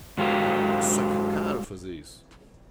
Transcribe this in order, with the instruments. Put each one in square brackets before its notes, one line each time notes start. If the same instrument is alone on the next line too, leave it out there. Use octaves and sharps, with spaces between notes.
[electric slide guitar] G#2 F#3 F4 G4 A4